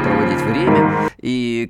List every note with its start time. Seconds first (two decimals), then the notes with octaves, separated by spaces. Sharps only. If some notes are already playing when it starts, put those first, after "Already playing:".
Already playing: D#2 C#3 F3
0.67 G#2 D#3 G3 A#3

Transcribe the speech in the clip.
проводить время, и